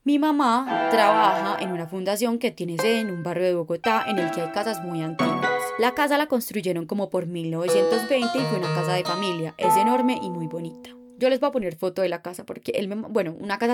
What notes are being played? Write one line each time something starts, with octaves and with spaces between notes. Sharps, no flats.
E3 E4 F5 G5 A5
C5
G5 E6
C#4 E4
A2 D3 F#3 B3 E4 C#6
G#4 B4 D#5 F#5 B6
E3
F#4
F4
D#3
D#3
D#4
B3 A4 E5